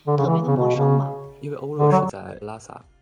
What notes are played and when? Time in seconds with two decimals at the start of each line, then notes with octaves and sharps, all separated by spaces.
0.07 D3
0.17 C#3
0.26 E3
0.47 C#3
0.56 B2
0.76 C#3
1.78 D3
1.92 F#3